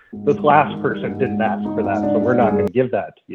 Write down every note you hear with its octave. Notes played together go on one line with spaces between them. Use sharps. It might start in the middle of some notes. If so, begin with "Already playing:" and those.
G#2
G3
G#2
D#3
G3
G#2
G#2
G#2
G#2 D#4
G#2
G#2 D4
G#2
G2 G#4